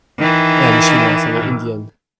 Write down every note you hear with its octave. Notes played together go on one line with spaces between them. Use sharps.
D#3 E3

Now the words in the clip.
Äh, nicht China, sondern ah. Indien.